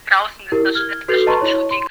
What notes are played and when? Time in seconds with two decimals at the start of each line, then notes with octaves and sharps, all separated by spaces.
0.52 E4 G4 A#4
0.75 F6 G#6 G7
1.08 F#4 A4 B4 G6 C7 F7
1.26 B4 D#5 A5 A#5 C6 C#6
1.41 E4 C#5
1.71 C6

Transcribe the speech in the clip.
draußen ist, das, das Shooting.